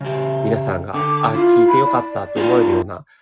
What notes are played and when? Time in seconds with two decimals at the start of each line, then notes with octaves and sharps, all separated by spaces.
0.01 C#3 G4
0.94 D3 D6
1.34 E4 F4
1.67 B5
1.85 D5
2.36 D#4 F4 G#4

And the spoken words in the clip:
皆さんが、あ、聞いてよかったと思えるような